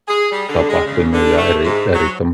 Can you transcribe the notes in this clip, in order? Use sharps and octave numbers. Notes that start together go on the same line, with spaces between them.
G#4
G3
D3
G#3
C#3
D3
A3
G#2
F#3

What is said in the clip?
tapahtunut ja eri, eri